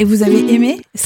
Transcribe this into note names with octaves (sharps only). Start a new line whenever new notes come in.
B3 D#4 F#4 G#4